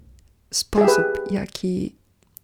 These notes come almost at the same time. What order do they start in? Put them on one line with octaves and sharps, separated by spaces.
G#4 E5 G4 B4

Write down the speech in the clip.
sposób, jaki